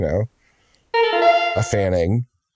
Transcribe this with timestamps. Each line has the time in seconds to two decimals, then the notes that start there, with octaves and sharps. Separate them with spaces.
0.94 A#4
1.03 A4
1.13 F4
1.22 F5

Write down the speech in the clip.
know a fanning